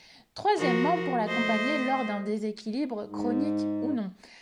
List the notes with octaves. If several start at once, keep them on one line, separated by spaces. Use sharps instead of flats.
F3 F#4 A#4
A3 C5 D#5
G#2